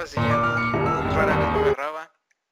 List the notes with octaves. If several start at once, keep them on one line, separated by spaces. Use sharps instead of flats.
A#2
D6
F6
C#7
D#1
E6
G#1
G3
D#2
G#4